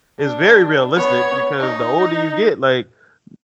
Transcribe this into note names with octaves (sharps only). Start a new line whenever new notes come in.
D4
B3 C#5
D#4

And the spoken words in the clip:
It's very realistic because the older you get, like,